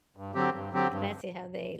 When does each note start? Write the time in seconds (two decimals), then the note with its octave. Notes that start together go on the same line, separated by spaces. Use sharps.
0.17 G2
0.35 D3 F#3 C4 G4
0.54 G2
0.73 D3 F#3 C4 G4
0.91 G2